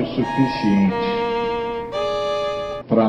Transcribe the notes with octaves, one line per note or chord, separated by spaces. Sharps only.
G#5 A#5
A#3
G#4 D5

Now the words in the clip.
o suficiente para